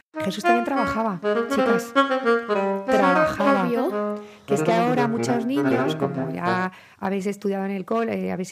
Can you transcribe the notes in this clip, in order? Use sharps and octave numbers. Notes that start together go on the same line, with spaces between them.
D#4
F4
C#4
G#3
A#3
C#4
C4
A#3
C#4
C4
A#3
G#3
G3
C4
C#4
D#4
C#4
C4
G#3
C#3
D#3
F3
F3
D#3
C#3
A#2
C3
C#3
C3
A#2
C3
D#3
C#3
C3
A#2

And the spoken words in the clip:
Jesús también trabajaba, chicas. Trabajaba. Obvio. Que es que ahora muchos niños, como ya habéis estudiado en el cole, eh, habéis